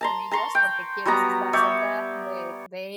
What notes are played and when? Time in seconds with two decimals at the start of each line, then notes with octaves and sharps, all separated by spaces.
0.01 A5 A#5 C6
0.31 A5 A#5 C6 C#6
0.55 G5
1.05 F#3 G3 B3 A#5
1.53 C#5 D5 E5 G5